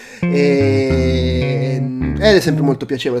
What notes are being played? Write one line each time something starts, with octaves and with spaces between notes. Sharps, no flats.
F3
G#2
E2
C#3
D2
D#3